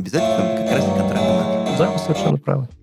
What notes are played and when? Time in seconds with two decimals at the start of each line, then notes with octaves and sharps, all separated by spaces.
0.17 A2 F3 A3
0.67 G2 D#3 F#3
1.16 A2 F#3 G#3
1.66 F#2 D#3 F#3
2.15 F3 G3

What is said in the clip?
обязательствам, это как раз и контрактный менеджер. Да, вы совершенно правы.